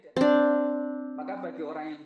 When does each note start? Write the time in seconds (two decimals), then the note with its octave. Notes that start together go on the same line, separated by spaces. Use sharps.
0.16 C4 D4